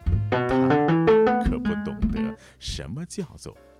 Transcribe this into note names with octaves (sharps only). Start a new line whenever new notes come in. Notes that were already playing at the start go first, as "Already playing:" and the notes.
F2
G#2
B2
C3
D3
E3
A3
B3
B3
G#3
A3
B3
A3